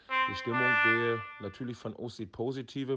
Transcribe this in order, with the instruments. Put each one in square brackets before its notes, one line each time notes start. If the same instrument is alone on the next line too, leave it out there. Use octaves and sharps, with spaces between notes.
[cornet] C4
D4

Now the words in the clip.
Die Stimmung wäre natürlich von OC positive.